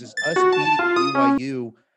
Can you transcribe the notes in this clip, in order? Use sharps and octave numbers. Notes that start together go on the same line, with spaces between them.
A6
F#4
A5
A5
F4
D#6
C#4